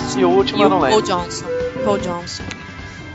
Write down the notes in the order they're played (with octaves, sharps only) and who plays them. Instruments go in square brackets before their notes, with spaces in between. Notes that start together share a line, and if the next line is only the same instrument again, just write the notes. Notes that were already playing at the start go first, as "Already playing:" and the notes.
Already playing: [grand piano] B2 D3
[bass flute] C4
[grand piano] B2 D3 [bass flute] D4
[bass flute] E4
F4
A4
B4
[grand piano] A2 C3 [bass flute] C5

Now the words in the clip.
Vess, e o último e eu o não Paul lembro. Johnson. Paul Johnson.